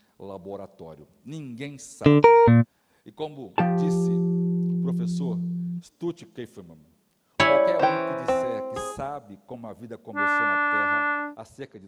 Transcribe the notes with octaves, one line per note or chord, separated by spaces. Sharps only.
D3
A#4
A#2
F3 G4 A5
G3 E4 C#5 G#5
E3 C#4 C5 G5
C4
G#4
D4